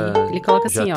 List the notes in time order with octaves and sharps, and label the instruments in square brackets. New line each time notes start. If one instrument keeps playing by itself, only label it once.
[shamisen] A4
A#4